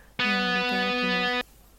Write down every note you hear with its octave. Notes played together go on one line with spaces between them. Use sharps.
B3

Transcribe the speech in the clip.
えー、有田焼の